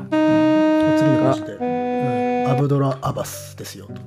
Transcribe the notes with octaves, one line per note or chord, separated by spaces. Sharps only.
D#4
B3